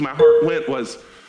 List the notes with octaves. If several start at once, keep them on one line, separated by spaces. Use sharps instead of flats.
A#4